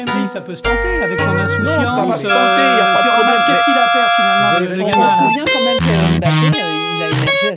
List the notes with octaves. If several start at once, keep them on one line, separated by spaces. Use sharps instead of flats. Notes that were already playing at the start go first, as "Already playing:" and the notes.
B3 A#4
G1 A#3 A#4 F5 G5
G2 D#3 C#4 F6
F5 D6 E6 G#6
A5
C5
E2
D#3
G#4
C2
C#5